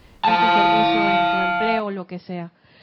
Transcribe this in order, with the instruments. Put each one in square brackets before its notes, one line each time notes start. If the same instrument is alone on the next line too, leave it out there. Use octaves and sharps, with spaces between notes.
[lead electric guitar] F5 A5